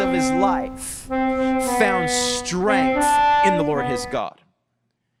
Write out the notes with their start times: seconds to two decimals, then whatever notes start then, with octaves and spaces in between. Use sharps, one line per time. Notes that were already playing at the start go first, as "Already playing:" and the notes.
Already playing: C4
1.09 C4
1.35 C4
1.63 B3
2.68 C4
2.95 D4
3.74 B3